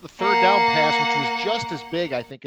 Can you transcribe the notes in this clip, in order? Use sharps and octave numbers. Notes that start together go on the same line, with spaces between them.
A#3 F#5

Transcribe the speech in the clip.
the third down pass, which was just as big, I think,